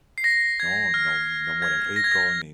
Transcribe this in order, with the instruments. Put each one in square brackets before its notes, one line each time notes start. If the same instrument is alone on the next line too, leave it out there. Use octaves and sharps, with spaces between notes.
[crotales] C7
A#6
G#6
F6
G#6
A#6
G#6
A#6